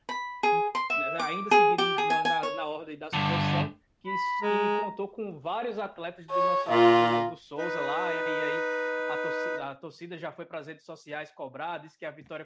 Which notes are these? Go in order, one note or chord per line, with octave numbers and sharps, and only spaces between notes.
B5
G#4
C6
E5
D6
G#4
G4
G#4
G#5
G#5
C#5
G2 D3
B5
G#3 A#5
C#5
A#2 F4
D#4 B4